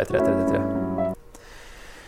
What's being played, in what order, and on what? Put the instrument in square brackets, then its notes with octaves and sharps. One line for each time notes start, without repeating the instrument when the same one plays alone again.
[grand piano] F#4
[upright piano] A3 [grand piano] C#4 E4
[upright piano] G2
F#3
[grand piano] E5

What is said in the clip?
i 333.